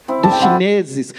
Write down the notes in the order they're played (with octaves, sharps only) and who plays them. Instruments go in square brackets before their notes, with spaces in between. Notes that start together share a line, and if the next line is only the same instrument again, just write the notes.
[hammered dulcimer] C4 E4
[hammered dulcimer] G3 [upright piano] A5
[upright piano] G5
[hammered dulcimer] C4 E4 [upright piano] F#5